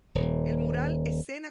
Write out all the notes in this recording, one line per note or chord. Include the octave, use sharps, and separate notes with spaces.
D#1